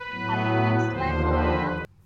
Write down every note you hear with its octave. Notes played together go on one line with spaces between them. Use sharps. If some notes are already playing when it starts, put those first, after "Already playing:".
Already playing: B4
A2 F#3 B3
D#2 D3 F3 C5
B4